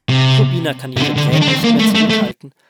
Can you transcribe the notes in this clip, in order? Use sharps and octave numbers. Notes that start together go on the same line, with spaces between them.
C3
C3
D3
D3
D#3
D4
C4
A#3
A3
A3
A3